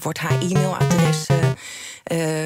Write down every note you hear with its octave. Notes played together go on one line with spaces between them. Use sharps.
C3
D3
C#3
F3
E3
D#3
C#3
C3